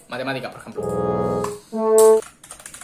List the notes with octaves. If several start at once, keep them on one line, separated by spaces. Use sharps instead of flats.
B1 E2 G#2 G#4
A3